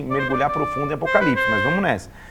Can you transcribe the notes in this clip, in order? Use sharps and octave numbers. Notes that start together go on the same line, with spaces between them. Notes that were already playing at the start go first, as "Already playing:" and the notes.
D5
C5
C5
D5
D5
C5
B4
C5